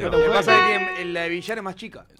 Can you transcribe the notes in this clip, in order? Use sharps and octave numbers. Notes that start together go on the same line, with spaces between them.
A#4
F#4